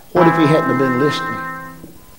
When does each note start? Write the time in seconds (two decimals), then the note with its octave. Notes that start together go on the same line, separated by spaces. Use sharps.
0.17 E3 C4 E4